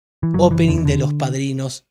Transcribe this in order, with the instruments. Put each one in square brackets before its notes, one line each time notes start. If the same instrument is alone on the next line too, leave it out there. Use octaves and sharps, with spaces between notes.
[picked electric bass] E3
F#1 F#3
F#1 E3
E2 D3
E3
E1 D3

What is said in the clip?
opening de los padrinos